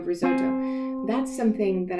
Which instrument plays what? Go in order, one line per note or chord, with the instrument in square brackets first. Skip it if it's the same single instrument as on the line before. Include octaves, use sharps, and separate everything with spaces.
[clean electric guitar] C4 C5 G#5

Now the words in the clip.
of risotto that's something that